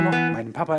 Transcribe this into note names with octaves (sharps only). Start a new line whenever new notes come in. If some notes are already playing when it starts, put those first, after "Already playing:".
Already playing: E3
B3